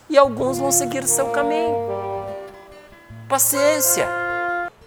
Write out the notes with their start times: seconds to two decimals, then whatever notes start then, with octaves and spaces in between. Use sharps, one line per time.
0.46 F4
1.08 A#3
1.88 G3
3.53 C5 C6 F6
3.85 F4